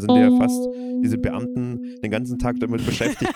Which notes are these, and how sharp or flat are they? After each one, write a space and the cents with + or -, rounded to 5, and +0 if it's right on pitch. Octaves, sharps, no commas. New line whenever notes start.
B3 +10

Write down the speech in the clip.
sind ja fast diese Beamten den ganzen Tag damit beschäftigt,